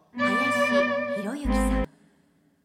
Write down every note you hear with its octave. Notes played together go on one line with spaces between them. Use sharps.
B3 D5
G#1 G#3 B3 C4